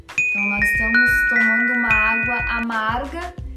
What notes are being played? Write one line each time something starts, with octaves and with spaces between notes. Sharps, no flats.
D#7
D7
A#6
F#6
B6
D#7